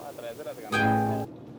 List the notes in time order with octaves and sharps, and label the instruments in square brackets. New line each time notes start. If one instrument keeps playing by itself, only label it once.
[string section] A1 [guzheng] G#4 G5 G#5